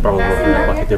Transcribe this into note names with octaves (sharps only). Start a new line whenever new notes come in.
A#3 F5
D#5
A#3
C5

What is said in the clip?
problem-problemnya apa gitu